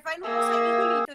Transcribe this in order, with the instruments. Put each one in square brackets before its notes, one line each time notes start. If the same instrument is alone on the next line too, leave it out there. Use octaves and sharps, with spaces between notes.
[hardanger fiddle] A#3 [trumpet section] G#4 E5 G5